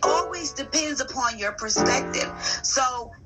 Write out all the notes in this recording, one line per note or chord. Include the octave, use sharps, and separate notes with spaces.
A4 B4 C#5 F#5
A#1 F2 F3 D4 G4 A4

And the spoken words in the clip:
always depends upon your perspective. So,